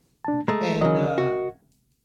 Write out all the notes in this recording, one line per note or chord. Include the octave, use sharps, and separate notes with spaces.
D4 A5
G#3 A3 A#5
C#3 F#3 A#4 D#5
F#4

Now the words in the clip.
En uh,